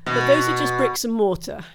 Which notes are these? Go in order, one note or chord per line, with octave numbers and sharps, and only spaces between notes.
B2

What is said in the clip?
But those are just bricks and mortar.